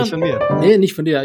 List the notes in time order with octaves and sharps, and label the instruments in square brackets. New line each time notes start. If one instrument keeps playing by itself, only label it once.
[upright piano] B4
C5
C#5
D5
D3 G3 B3 D#5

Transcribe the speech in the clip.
nicht von mir. Nee, nicht von dir.